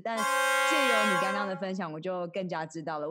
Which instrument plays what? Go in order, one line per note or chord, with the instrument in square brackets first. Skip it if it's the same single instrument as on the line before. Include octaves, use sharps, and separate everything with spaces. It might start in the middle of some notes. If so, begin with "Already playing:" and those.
[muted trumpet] C#4 [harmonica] C5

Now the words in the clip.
但借由你刚刚的分享，我就更加知道了。